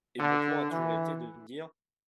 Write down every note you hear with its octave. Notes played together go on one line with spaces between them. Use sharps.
D3
E3